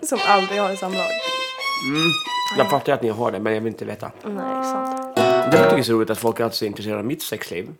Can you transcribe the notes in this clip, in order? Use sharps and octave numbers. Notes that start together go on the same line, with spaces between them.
G4
C5
E5
C5
C#6
D#6
B5
C4
C3 B3 F#4 E5
D#3 F#3